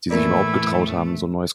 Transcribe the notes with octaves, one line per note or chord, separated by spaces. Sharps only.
A2 E3 A3 A#3 E4 A#4 D5